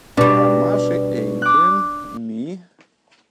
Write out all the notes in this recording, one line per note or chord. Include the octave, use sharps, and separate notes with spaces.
B2 G3 D4
D6 F#6